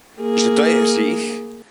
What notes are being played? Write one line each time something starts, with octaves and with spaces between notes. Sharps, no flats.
A#3 G#4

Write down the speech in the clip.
že to je hřích